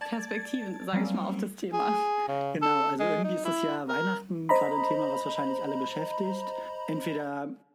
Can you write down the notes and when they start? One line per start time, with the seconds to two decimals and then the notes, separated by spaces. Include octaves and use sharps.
0.01 D5 A5 G#6 A6
0.93 F#3 G3 A#3 C4 C#4
1.73 G#4
2.28 C#3
2.62 A4
2.99 G#3
3.24 D#4
3.45 E4
3.89 A#4
4.49 C5 D#5 A#5 B5